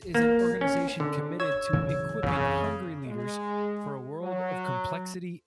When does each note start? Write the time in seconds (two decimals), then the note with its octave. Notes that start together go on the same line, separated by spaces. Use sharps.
0.15 A#3
0.61 C#4
1.00 D3
1.40 C#5 E6 G#6
1.73 C#3 E3 F#3
2.23 F#2 C#3 E3 C4
3.06 G#3
4.22 F#3